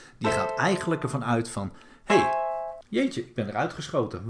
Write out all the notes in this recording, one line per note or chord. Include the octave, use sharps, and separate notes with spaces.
A4 C5 E5
C5 E5 G#5 C#6